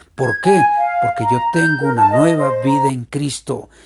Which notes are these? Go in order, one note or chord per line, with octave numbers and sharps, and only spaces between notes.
G#6
G#5
F5
A#5
G6
A#4
A5
D#5
C5
A#5